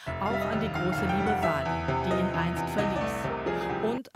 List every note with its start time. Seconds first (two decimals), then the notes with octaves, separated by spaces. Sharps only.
0.06 F1 E5
0.26 F5
0.30 G3 E5
0.41 D#5
0.52 D#2
0.75 D#3 F5
0.92 F5
0.98 F1
1.09 G5
1.20 G3
1.26 F#5
1.42 E2 E5
1.65 E2
1.88 C3
2.11 F3 D#5
2.34 E2
2.56 E2
2.78 C2 D#5
2.96 D5
3.01 A3
3.24 C3 A#4
3.46 F3 G#4
3.61 G#4
3.69 C2 G4